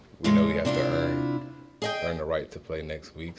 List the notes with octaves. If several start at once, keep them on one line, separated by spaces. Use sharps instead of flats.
A2 C#3 G#3
C3 D4 E4 F4
G#4 D#5 G5